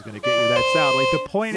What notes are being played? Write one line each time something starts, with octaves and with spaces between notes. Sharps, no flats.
D5
C5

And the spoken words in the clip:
going to get you that sound. Like the point